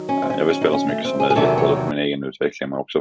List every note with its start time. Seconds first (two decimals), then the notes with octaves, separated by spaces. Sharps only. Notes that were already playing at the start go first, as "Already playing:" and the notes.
Already playing: D#3 F#3
0.09 C#4
0.22 C4
0.30 C#4
0.50 C#4
0.61 D#4
0.73 C#4
0.89 A3
1.04 C4
1.20 G#4
1.30 G#4
1.35 E2 C3 D#3 F#3 A4
1.58 C#5